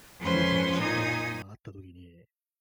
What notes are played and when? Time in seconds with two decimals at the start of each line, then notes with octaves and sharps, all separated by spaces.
0.19 F2 G#3 C#4 B4 C5 C6
0.78 A#2 D#4 G#5 D#6